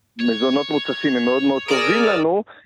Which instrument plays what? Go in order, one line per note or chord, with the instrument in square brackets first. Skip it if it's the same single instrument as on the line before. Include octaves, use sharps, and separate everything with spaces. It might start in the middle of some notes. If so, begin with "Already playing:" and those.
[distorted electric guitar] C#5
[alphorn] G#4 [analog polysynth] A#4 D5 [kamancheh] D#6 E6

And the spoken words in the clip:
מזונות מוצסים הם מאוד מאוד טובים לנו,